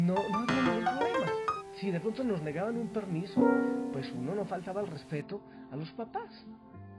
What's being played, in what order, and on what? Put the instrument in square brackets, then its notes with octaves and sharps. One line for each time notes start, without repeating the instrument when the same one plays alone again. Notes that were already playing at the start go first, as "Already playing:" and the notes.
[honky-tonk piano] A5
D6
A#1
F3
F#5
A#4
C5
A4
D#6
[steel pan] B3 C#4 A#4